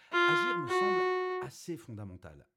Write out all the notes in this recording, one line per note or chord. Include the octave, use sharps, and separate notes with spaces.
F4
F#4